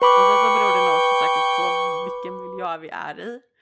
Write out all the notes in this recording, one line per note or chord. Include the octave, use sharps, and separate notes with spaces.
B4 G5 B5 C#6 D6